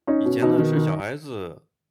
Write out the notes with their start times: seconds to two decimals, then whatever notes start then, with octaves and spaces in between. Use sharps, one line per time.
0.07 C#4 D#4
0.25 B2
0.42 B2 D#4
0.59 D#3
0.76 D#3